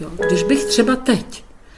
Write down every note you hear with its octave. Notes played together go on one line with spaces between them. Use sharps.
G#3 B4 G#6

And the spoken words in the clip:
Jo. Když bych třeba teď